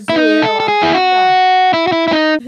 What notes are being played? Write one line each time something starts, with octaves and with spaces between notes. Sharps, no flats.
E4
D#4
A4
A4
G#4
E4
F#4
E4
F#4
E4
E4
D#4